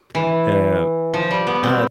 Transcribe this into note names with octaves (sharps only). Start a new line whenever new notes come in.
E3
F3
G3
B3
C4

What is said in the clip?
Eh, jag